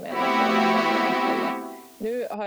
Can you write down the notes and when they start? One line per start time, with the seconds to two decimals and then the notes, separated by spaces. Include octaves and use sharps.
0.10 A3 B3 C4 E4 F#4 G4